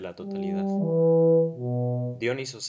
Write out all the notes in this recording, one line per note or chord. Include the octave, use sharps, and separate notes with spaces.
G3
E3
B2